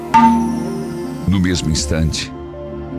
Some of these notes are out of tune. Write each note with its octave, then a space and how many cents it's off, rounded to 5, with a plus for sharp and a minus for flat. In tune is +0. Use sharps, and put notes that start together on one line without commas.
A#3 +0 A5 +35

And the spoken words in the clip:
No mesmo instante,